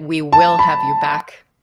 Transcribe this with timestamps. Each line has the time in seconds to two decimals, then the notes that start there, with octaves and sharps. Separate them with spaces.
0.33 A5
0.59 B5